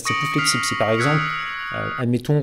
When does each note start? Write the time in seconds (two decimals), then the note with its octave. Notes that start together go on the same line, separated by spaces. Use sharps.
0.05 C#6 D#6 A#6 C#7 D7 F#7
0.38 D#6 F6 B6 C7 F7
0.98 D#6 E6 F#6 G#6 B6 C#7